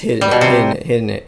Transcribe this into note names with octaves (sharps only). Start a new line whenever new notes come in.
G3
B2
C3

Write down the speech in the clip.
hitting it, hitting it, hitting it.